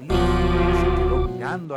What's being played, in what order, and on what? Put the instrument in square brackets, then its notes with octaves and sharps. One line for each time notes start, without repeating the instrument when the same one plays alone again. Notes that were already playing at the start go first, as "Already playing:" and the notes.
[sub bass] D1 [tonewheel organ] D2 F#4 D6 [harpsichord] B2 F#3 B3 [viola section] F3